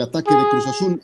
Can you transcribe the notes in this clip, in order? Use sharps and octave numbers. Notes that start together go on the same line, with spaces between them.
G#4